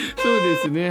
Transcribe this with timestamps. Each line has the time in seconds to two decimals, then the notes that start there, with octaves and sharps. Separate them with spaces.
0.17 C5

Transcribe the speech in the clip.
そうですね。